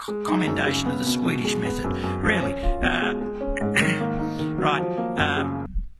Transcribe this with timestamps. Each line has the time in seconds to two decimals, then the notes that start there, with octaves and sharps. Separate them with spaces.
0.08 G#3
0.28 D#4
0.47 F#2
0.66 C#3
0.86 B3
1.07 B2
1.25 B2
1.45 G#3
1.65 B3
1.84 F#2
2.04 F#2
2.23 F3
2.43 C#4
2.63 F4
2.82 B2
3.02 G#3
3.21 G#3
3.41 C#4
3.61 G#2
3.81 D#3
4.00 A#3
4.19 D#4
4.39 D#3
4.58 F#3
4.78 F3
4.97 A#3
5.17 F#2
5.37 C#3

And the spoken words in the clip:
commendation of the Swedish method, really. Uh, right. Um,